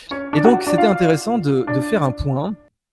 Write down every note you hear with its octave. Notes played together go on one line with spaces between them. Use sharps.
C#4 C#5
D4 D5
F#4 F#5
D4 D5
F4 F5
D4 D5